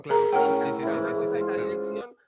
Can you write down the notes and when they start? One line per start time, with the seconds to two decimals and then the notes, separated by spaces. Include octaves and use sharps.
0.10 G#4 A#4 A#5
0.32 A2 C#4 A#4 F#5 G5
0.83 G#2 E3 E4
1.41 F4